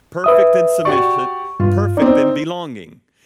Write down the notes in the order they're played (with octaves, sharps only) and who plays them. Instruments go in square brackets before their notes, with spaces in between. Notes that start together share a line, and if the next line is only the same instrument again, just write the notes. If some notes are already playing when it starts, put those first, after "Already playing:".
[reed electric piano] B4 E5 D#6
[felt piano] F#4 G4 D5 [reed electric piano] C#6
[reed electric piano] G2 [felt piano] F4
[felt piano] C4 D#4 [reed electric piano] D5